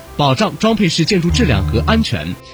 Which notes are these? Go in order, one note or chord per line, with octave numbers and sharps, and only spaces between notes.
D#2 D3